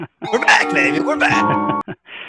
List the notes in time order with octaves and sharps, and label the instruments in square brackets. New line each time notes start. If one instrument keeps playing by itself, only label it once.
[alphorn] A3 [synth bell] G5 G#5 A#5
[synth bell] D4 A#4 [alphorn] F#4
[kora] G#2 F#3 D#4 [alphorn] D3 [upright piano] A5 C#6 F6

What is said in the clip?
we're back, baby. We're back.